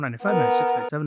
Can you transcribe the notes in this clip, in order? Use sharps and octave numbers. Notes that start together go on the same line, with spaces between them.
B3 A#4